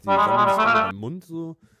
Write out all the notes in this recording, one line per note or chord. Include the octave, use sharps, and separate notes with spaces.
G3
G#3
G3
G#3
G3
A3
A#3
A3